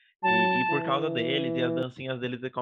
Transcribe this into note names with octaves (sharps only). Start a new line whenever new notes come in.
F#3 A5
E3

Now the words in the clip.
e, e, por causa deles, e as dancinhas deles